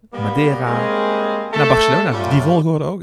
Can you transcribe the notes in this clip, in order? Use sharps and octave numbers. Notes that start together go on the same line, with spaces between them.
G3 A#3 B3
G3 G#3 A#3 C4 C#4 G#4
A3 A4
G3 A3 C#4 F4